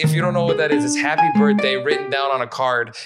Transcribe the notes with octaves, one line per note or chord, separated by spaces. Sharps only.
D#3
C#2
G#4
D4
G#5
G#3
D5
G4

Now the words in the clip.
If you don't know what that is, it's happy birthday written down on a card